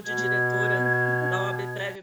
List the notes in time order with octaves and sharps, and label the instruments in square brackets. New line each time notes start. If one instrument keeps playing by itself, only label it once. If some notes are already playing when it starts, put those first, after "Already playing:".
[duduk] B2 [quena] G#6